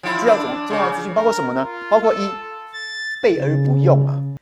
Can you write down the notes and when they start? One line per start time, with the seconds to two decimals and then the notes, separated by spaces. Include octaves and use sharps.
0.03 F3 E4
0.27 D4
0.70 C#3
1.17 A#4
1.65 F4
2.03 A4
2.73 A6
3.33 C#3